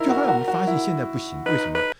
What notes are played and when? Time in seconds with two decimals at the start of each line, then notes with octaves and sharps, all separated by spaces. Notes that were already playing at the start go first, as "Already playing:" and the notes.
Already playing: D#4 E4 A#4
0.09 F#4
0.28 F#4
0.48 F#4
0.67 E4
1.46 D#4 B4
1.75 B4